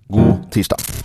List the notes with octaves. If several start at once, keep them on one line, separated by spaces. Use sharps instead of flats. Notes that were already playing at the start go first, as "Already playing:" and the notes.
F2 C3 D#3 F#3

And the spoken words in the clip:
God tirsdag.